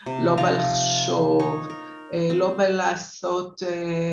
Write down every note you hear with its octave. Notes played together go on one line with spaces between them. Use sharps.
C3
F3 D#4 F4 A#5
D#4 C#5
A#4
C4